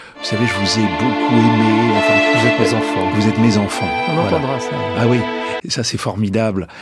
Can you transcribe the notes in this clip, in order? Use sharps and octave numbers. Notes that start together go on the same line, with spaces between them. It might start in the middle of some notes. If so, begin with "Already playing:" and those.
A3 D4 F4 D5
E5
B3 E4 A4 G5